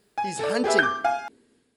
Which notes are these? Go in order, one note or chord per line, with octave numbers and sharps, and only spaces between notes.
G#5
A4 D5
G4 G#4 B4 E5
D6 G6
F5 G#5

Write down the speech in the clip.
he's hunting